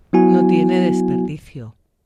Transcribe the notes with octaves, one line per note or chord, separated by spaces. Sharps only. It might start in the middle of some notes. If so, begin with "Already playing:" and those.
F#3 B3 E4 F#4 G#5